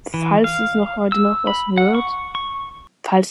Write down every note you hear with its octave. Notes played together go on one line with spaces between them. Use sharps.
E3
F5
E6
B5
F#5
C#6
C#6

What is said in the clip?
falls es noch heute noch was wird, falls